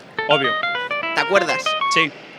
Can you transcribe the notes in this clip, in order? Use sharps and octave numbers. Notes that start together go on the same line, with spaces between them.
A4
F5
D#5
F5
B4
D5
E4
A#4
F4
C5
D#5
C#6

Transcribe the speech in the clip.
Obvio. ¿Te acuerdas? Sí.